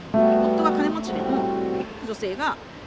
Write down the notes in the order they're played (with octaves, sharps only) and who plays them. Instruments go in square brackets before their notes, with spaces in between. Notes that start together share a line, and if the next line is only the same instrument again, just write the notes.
[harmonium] G3 B3 F#4 [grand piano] A3
[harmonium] A2 G3 C4 F#4